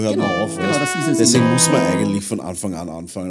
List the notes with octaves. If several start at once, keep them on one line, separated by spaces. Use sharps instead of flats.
A2 C#3 E3 D5
F#4
E4
E3 G3 B3 C4 D#4
D3 G#3 C4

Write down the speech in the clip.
hört Genau, man auf. genau, weißt? das ist es Deswegen immer. muss man eigentlich von Anfang an anfangen.